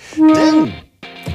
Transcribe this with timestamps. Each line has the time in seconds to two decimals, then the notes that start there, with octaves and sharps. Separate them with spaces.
0.16 D#4